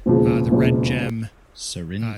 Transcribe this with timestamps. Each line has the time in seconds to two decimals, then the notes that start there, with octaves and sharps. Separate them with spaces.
0.06 E1 D#2 C#3 F3
0.52 E1 D#2 C#3 F3